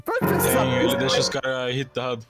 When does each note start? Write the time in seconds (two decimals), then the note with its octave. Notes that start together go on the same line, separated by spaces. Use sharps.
0.21 F#1 F#2 C#3 F#3
0.39 A#4
0.54 C5
0.71 C5
0.88 C#5
1.06 C5
1.13 C#5